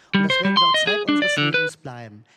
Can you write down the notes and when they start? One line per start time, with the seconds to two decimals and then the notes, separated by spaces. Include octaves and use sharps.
0.15 G3
0.30 C5
0.45 G3
0.57 C6
0.74 D#5
0.87 G#4
1.09 D4
1.22 D5
1.38 D3
1.54 B4